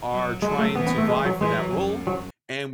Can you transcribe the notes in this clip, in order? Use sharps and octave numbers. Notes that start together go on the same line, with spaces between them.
F#3
F#3 G#3
A3
E3 B3
B3
A3
G#3
F#3
E3 G#3
F#3
F#2
F#3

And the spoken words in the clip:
are trying to vie for that role. And